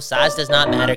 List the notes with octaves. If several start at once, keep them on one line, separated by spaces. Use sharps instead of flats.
D5
D5
B1
F6